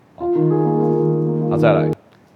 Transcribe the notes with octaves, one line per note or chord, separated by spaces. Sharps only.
F4
D#3
G#4
A#3
F4
D#3
G#4
A#3
F4
D#3
G#4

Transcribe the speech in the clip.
好，好，再来，